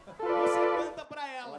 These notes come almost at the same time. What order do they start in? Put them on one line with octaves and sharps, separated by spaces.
A4 F4 B4 D5